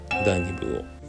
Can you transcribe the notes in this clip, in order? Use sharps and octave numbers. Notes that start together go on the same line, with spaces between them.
C4 C5 F#5 G#5 E7